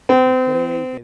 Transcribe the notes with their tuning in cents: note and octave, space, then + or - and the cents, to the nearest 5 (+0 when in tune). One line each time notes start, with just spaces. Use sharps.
C4 -35